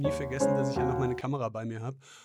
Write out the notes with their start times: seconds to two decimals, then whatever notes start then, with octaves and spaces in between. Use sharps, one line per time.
0.04 D#2 C#5
0.40 C#3 G#3 C#4 C5
0.76 D#2 F#4